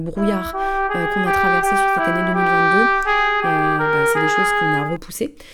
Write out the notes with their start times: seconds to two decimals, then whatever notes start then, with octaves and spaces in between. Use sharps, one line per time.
0.17 E4
0.53 G4
0.89 G#4
1.25 G4
1.62 G4
1.98 E4
2.34 G4
3.07 G#4
3.43 G4
3.79 A#4
4.15 G#4